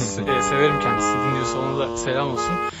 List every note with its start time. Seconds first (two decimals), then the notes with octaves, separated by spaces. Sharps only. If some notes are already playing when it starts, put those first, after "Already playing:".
Already playing: G2
0.27 G#4
0.96 G#2
1.31 A#2
2.35 G#4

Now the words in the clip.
e, severim kendisini. Dinliyorsa ona da selam olsun.